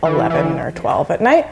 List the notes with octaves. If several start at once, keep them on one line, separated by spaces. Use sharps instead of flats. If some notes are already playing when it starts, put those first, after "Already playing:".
E3
E3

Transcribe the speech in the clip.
11 or 12 at night.